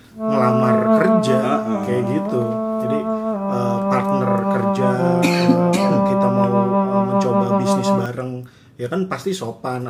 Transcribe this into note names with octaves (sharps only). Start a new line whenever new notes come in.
A3
G3
G3
A3
G3
F3
G3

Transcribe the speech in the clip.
ngelamar kerja Uh-uh. kayak gitu. Jadi eh, partner kerja eh, oh, kita mau eh, mencoba bisnis bareng ya kan pasti sopan